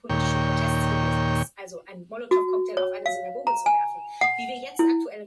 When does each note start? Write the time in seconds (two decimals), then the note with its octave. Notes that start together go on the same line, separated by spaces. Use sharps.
0.10 D#2 A#2 C#5 G5
2.31 F#4
2.77 C#5
3.06 F5
3.47 A#5
3.66 G#5
4.21 F#5
4.79 E4